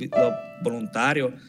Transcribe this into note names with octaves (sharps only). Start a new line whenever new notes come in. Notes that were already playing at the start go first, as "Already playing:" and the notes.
D5 E5